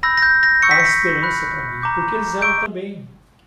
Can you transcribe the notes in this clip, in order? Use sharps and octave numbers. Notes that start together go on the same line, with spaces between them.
B5 E6 G6 A#6
A#6
G6
A#6
C#6 E6 G6 C#7
B6
C#7
B5 F#6
A#5 D6 G6
C#6 E6 G6 D7